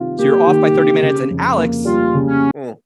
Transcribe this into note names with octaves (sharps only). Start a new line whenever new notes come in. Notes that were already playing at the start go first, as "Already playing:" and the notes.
Already playing: C3 D#3 F4
A#3 G4
D#3
C3
C#3
F2
A#3
G3 F4
C#3
C#4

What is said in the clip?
So you're off by 30 minutes. And Alex, Mm.